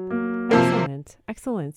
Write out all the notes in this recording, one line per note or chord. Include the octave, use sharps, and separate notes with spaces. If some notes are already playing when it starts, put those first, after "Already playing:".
Already playing: F#3
A#3
C3 F3 A#3 C4